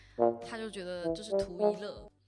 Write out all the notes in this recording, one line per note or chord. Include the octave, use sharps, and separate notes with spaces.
A#2
E3
G3
G#3